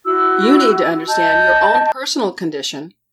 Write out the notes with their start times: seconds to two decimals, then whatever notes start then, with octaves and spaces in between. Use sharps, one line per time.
0.05 E4 F#4 E6
1.08 D#5 A5 G6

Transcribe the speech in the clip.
You need to understand your own personal condition,